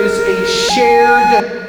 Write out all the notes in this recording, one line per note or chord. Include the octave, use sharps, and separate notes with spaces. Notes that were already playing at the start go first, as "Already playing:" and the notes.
Already playing: A#4
G#5